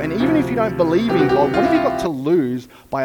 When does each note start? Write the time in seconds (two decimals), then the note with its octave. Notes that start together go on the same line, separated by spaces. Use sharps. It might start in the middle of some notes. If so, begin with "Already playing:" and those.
Already playing: D2 C3
0.20 D2 C3 F3
1.09 C2 C3 E3 G4
1.19 F#4
1.29 G4
1.54 F4
1.65 E4
1.75 F4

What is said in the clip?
And even if you don't believe in God, what have you got to lose by